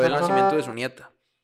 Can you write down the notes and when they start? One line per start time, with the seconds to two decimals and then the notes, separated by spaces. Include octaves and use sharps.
0.01 E3
0.10 D3
0.19 F3
0.28 G3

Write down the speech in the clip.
ver el nacimiento de su nieta.